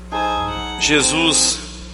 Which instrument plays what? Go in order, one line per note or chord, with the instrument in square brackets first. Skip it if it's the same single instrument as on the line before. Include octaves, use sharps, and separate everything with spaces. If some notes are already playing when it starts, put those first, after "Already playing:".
[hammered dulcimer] D#4 G#4 A4 [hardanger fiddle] C5 G#5
[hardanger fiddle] F#5
C4